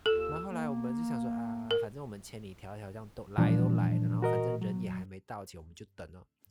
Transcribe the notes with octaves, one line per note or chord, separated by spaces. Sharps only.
D#2 F4 A4 E6
A#3
A#4
A#2 E3 F3 G3 D4
F#4 A#4 D#5
F#3